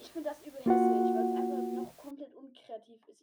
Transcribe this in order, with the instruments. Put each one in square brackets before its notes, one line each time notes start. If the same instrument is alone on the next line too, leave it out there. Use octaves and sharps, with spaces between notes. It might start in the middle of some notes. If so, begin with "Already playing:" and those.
[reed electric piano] A#3 F4 F#4 F#5